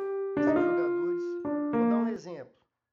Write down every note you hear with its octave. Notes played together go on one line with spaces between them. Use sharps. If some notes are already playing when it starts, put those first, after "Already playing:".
Already playing: G4
D4
D#4
F4
D4
A#3